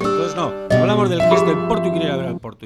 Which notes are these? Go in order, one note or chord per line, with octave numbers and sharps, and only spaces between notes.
G3 D4 G4 E6
G2 B2 G3 D#5
G2 C3 F3 E5
G4 G#4 B5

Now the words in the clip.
Entonces no, hablamos del que es del Porto y quiere ir a ver al Porto.